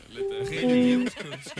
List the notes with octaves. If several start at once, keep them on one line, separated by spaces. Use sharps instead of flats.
G4
B3